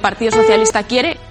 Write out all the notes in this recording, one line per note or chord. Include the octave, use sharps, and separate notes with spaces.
A4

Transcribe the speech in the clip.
Partido Socialista quiere.